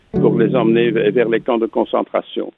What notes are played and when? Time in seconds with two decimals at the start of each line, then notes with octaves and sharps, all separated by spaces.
0.14 D3 F#3 A3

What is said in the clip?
pour les emmener vers les camps de concentration.